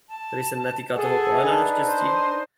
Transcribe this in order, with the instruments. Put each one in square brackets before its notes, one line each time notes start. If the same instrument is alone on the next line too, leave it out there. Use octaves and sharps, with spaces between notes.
[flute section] A5
[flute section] G#4 A4 F#5 [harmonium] A5
[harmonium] D#5 E5 G#5
D4 D#4 B4
[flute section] C5 D#5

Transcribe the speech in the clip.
který se netýká toho kolena naštěstí.